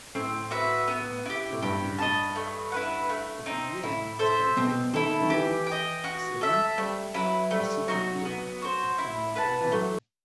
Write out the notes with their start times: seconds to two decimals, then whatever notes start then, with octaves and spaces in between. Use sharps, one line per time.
0.15 A2 C4
0.51 F#4 B4 E5
0.88 B3
1.26 E4 G4
1.53 A2
1.62 G2 G4
1.99 D#5 A5
2.36 A3
2.72 E4 B4 F#5
3.09 A3
3.46 C4 D#4
3.83 A2 E4
4.19 A4 C5 E5
4.57 B2 C4
4.93 D#3 E4 A4
5.22 D#3
5.30 E3 G4
5.66 G5
5.71 D#5
6.04 F#4
6.41 A4 E5
6.78 G3 A3
7.14 F#3 E4 B4
7.51 G3 A3
7.87 F#3 D#4 F#4
8.25 B3
8.62 F#4 C5
8.98 E4
9.36 B4 F#5 A5
9.61 E3
9.72 F#3 A3